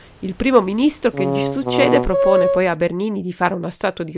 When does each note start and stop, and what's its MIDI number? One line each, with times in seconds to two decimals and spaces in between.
1.14 1.54 49
1.63 2.01 47
2.10 2.56 73